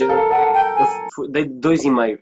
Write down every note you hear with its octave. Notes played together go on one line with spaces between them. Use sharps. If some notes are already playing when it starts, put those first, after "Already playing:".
Already playing: A#4
A4 F5
A4 F#5
G5
G#5